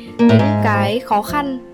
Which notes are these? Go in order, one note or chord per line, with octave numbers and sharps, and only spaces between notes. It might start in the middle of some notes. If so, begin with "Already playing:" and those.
A#3
A2
G#2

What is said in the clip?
những cái khó khăn